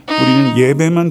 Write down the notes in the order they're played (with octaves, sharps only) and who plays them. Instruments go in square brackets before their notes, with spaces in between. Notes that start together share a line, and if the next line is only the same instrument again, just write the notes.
[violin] D#4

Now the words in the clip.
우리는 예배만